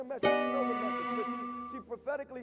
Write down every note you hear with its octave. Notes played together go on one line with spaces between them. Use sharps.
B3 G4 D5 D#5 F#5 G#5 D6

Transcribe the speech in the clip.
a message. She didn't know the message, but she, she prophetically